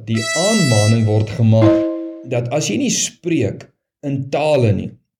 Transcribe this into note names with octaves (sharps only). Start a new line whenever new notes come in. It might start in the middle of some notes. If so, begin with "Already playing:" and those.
E5
E4 C5 D#5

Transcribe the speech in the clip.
Die aanmaning word gemaak dat as jy nie spreek in tale nie,